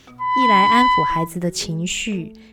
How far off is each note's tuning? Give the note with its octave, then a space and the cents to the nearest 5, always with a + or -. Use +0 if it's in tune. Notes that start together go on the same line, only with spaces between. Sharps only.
B5 +25